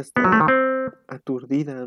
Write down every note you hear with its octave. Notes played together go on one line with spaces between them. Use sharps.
B3
F#3
A3
D#3
C4